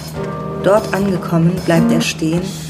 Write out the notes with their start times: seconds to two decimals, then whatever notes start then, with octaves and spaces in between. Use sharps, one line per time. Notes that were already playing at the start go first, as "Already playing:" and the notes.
0.14 E2 C3 D#3 G3
1.73 F#2 D3 F3 A#3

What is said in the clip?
Dort angekommen bleibt er stehen,